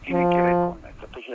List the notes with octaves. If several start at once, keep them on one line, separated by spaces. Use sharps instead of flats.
F3